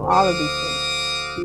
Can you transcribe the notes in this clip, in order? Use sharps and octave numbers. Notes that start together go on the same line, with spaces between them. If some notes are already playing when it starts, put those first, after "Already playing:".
F#4 F5 D6 D#6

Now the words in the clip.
all of these things.